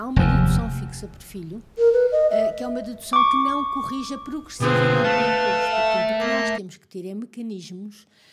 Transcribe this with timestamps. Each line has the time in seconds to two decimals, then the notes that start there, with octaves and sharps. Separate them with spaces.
0.16 F1 D#2
1.78 A#4
1.93 B4
2.12 D#5
2.30 E5
3.13 C#6 D6
4.61 B2 D3 F3 C4 G#4 B4
5.04 A3 F5 A5
5.70 E5
6.19 A#3